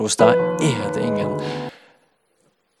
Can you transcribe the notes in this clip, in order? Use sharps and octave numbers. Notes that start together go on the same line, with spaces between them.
F3 B4
D#2
A#3
D#2
G#3
D2
B3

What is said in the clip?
Hos deg er det ingen